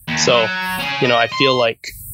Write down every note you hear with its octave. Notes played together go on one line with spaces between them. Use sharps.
D#2
F#3
C#4 G#4
D#5
C6